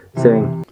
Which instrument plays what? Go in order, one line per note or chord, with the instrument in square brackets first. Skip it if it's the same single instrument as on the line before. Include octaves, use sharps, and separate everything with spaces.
[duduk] C3 [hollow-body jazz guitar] E3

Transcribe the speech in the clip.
saying